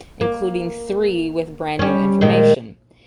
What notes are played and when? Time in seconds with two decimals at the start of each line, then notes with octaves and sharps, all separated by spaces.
0.21 A#3
1.79 G3 C#4
2.21 A#2 D#3 G#3